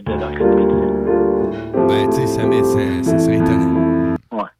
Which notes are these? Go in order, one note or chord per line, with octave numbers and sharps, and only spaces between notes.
D2
D3 G3 A#3 F4
D2
D3 G3 A#3 F4
A2
F3 A3 C4 G4
A2
F3 A3 C4 G4
F2
E3 A3 E4
F2
E3 A3 E4